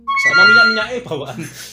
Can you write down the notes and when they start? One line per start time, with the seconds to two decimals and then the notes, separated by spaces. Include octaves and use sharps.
0.08 C#6
0.16 C#7
0.24 B6
0.32 F6